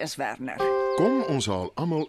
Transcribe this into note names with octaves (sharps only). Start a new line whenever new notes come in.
G4 C5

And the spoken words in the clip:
is, Werner? Kom ons haal almal